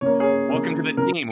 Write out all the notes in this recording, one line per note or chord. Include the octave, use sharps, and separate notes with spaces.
C#3 A#3 C#5
G#4 C#5
C#3 A#3
C#3 A#4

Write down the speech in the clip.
Welcome to the team.